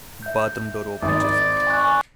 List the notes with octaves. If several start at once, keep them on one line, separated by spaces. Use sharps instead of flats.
E5 G6
G#1 D5 D#6
G#5 C#6 F#6